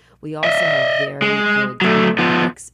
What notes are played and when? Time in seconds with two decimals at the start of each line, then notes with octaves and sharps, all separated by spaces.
0.44 D#5 E5
1.22 G#3
1.81 F#3 A3
2.18 F3 B3